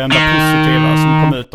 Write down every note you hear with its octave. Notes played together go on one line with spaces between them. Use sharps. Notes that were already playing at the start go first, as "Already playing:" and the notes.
D#3